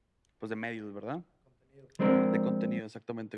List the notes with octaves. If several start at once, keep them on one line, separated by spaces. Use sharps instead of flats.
F3 G#3 C4 D4 A#4